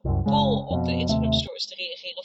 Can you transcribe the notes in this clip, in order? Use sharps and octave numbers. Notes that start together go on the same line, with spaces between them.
C2 F#2
F#1 C2 C#3 G#3
F2 B2
D#2 C3 A3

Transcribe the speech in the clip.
poll op de Instagram stories te reageren.